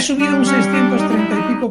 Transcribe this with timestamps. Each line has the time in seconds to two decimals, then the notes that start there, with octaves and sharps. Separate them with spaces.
0.19 G3 D4
0.45 C#4
0.71 D4
0.97 D#4
1.10 D#4
1.17 E4
1.31 D4
1.36 D#4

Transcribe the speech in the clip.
subido un 630 y pico